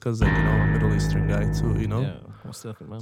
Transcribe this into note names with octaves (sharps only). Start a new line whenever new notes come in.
G#1 F#2